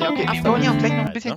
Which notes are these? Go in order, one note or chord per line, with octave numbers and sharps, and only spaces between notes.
E4
D4
C4
E2 B3
A3 C4
D3 B3
A3 C4
B3 D4